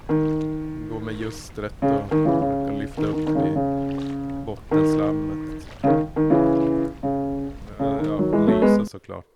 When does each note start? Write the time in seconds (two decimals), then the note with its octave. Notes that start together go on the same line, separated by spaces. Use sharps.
0.09 D#3
1.82 C#3
2.11 D#3
2.25 C#3 E3
2.41 C#3
2.97 D#3
3.13 D#3
3.27 D#3
3.35 C#3
3.41 D#3
3.55 C#3
4.71 D#3
5.83 C#3
5.87 D#3
6.16 D#3
6.30 C#3 E3
7.03 C#3
7.79 C#3
7.99 D#3
8.19 D#3 F#3
8.33 E3 G#3
8.47 F#3 A3
8.62 G#3 B3